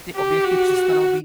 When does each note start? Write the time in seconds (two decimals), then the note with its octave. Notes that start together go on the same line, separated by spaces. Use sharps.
0.16 G4
0.44 F#4